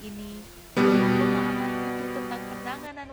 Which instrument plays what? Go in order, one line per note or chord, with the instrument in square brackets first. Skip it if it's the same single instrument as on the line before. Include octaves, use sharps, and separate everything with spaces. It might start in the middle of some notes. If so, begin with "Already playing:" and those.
[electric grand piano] B2 G3 B3